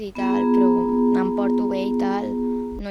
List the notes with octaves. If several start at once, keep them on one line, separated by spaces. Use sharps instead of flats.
B3 F4 G#4 A#5